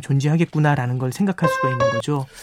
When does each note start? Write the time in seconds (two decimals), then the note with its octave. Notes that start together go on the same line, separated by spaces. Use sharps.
1.44 C5
1.80 C#5